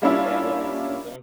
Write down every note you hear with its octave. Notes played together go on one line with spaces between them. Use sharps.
G3 A#3 C#4 D4 E4 F4